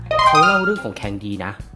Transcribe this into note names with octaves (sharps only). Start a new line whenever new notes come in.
D#5
C6
G5
D#6
F6